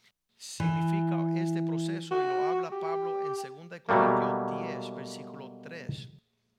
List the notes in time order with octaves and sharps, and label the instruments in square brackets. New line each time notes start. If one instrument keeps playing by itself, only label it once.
[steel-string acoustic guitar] E3
[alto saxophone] F#4
G4
[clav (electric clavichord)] B2 F#3 G3 A3 A#3